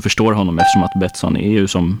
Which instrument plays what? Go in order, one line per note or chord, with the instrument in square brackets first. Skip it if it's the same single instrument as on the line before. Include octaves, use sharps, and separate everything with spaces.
[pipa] G5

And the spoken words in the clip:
förstår honom eftersom att Betsson är ju som,